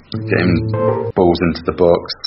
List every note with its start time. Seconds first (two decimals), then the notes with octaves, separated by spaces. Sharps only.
0.14 A2
0.44 A2
0.73 A#2 A4 C5
0.88 G4 A#4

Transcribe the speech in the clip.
getting balls into the box,